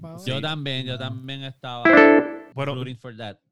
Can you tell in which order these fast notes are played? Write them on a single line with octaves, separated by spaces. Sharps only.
E4 C5 D4 A4